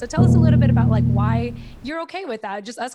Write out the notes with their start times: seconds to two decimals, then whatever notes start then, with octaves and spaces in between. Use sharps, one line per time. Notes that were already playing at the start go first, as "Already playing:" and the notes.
0.17 F2 B2 E3 G#3 A#3